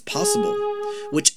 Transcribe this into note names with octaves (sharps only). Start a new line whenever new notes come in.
G#4